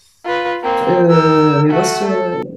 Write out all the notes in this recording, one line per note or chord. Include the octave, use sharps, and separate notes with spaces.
F4 B4
A#3 C4
A#4 E6
A3 F#4
A4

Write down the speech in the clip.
Uh, wie was het